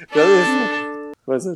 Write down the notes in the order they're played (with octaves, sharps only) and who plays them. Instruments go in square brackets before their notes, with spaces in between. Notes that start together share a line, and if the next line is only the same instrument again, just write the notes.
[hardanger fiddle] D4 A4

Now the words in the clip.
Das, ist, weißt du?